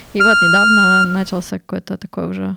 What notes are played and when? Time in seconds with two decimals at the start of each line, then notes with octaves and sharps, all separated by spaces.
0.20 F6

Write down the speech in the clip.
И вот недавно начался какой-то такой уже.